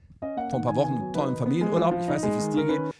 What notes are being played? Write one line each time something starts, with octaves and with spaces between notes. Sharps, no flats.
C#4 D#5
A#3 F#5
D#3 F#5
D#3 G#5
B3 G#5
F#3
D#4 B4
D#3
B3
G#3
F3
F3
D#4
G#3
D#3
D#3 A#4
C#4 B4